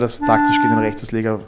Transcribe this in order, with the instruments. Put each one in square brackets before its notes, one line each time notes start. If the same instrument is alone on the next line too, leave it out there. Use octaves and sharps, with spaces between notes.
[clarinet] D4